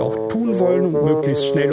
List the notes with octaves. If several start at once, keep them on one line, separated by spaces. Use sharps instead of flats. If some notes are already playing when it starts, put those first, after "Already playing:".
Already playing: A2
A#2
B2
C#3
D3
D#3
C#3
D3
C#3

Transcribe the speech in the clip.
auch tun wollen und möglichst schnell